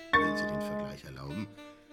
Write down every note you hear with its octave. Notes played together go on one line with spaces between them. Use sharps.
G#3 D4 A#4 C#6 A6